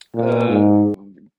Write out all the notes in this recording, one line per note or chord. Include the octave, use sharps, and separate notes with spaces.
A#2
G#2